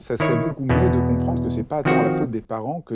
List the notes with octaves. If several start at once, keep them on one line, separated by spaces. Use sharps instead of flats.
D#3 E4 C#5
E2 B2 B3
D#3 F3 C4 F#4